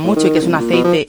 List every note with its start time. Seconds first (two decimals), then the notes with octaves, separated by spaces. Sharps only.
0.04 A2
0.16 D#3
0.42 C2
0.59 A#2
0.73 B2
0.84 F3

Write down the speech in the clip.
mucho y que es un aceite